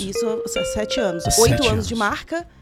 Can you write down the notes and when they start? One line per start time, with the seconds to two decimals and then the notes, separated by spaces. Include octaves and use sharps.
0.15 A#4
0.56 C5
0.91 C5
0.98 D5
1.25 F5
1.52 D5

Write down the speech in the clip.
Isso, sete anos. Há Oito anos, anos de marca